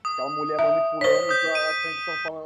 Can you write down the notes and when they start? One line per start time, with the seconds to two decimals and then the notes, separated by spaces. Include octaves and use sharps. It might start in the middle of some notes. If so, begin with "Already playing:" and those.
0.05 D#6
0.59 E5
1.01 C5 C#5 B6 G7
1.29 D#6 G6
1.55 D#7